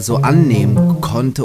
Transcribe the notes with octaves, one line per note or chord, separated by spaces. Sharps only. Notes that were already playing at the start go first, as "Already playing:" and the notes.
C#3
C#3
B2
C#3
B2
F3
D#3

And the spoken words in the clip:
so annehmen konnte